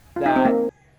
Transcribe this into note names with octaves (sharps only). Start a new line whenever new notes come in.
F4
D#4
C4
A#3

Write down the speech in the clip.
that